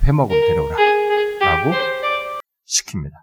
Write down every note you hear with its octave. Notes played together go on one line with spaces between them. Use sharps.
A#4
G#4
G#4
G4
C5
D5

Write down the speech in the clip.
회막으로 데려오라. 라고 시킵니다.